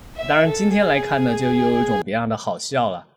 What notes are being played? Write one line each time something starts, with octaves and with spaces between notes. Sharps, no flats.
E5
A4
G#4